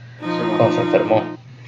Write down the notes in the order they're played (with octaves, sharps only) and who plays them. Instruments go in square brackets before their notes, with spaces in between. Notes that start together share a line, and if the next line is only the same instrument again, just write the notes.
[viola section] F3 D#4